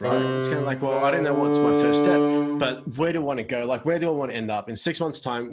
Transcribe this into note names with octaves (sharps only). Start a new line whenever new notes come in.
B2
C3
C#3
D3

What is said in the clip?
Right? It's kind of like, well, I don't know what's my first step, but where do I want to go? Like, where do I want to end up in six months' time?